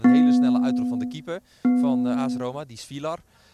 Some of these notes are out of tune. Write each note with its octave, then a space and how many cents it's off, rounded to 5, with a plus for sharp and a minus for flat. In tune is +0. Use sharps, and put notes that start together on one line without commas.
B3 +10
B3 +10